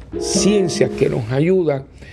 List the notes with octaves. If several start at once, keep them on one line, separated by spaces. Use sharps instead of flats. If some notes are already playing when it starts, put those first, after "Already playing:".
E4 F4 G#4 A#4
G3 G#3 F4 D5 D#5
G#3